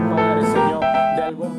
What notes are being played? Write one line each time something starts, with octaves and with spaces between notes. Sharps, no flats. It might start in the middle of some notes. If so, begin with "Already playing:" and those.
Already playing: A2 F3 A3
A4
A4
G4 A#4
E5 G5
E5 G5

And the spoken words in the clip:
Padre Señor, de algún